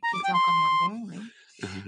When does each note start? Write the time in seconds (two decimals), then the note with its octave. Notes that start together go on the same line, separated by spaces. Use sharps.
0.03 A#5
0.14 D6
0.24 G5
0.34 C6